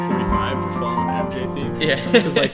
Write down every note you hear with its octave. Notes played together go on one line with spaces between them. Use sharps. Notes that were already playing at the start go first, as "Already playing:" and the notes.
Already playing: F3 A#5
G2
G2 C6
F3
F3 D6
C6
F2 A#5
G5
G2 D5
F3
A#2
F3
F3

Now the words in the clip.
45 for following the MJ theme. Yeah. Because like